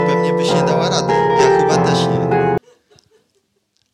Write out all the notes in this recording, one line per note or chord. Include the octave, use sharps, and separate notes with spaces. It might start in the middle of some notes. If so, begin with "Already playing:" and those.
Already playing: D3 F3 A4 B4
D#2 C#3 F3
G#4 A#4
A#4
G4 A4
E2 C3 F3
F#4 G#4